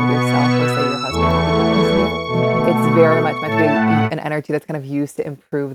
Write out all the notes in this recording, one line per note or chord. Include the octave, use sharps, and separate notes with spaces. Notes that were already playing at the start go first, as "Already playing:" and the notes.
Already playing: B2 B3 C#6
E6
E2 E3 A3 C#6
B2 A3
A2 A3 A5
F#5